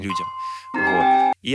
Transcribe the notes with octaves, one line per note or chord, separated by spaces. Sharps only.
C6
C4 D#4 G4 A#5
G#5
G5
G#5